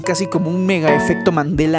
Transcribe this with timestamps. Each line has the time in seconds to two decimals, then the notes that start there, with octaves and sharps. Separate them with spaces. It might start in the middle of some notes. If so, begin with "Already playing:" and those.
0.04 C#5 B5
0.88 F#3 A3 A#3 A#5 A6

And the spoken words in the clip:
casi como un mega efecto Mandela